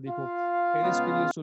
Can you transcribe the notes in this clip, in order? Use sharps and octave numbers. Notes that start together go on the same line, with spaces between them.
F4 F5
C#3 G#3 B3